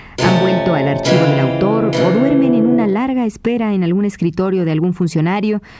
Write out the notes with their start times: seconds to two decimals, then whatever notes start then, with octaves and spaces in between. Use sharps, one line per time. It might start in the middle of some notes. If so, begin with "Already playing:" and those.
0.18 F2 C3 F3 A3 C#4
1.05 C#3 E3 G#3 C4 F4
1.93 D2 C#3 E3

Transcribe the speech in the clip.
han vuelto al archivo del autor o duermen en una larga espera en algún escritorio de algún funcionario